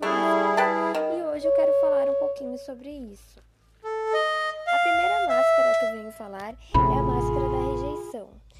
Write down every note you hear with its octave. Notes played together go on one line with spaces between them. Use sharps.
G3 A3 D4 E4 G#4
B4 G5 A5
D#3
C#5
A4
D#5
F5
E5
A1 A2 C3 F4 G#4 B5